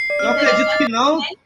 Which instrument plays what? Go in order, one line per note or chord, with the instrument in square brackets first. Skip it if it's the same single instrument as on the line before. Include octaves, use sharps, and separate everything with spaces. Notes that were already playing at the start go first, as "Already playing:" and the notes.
Already playing: [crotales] C7
[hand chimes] D5
[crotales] F6
[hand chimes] D#5
[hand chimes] D#5 [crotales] D6
[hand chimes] D#5
[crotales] A6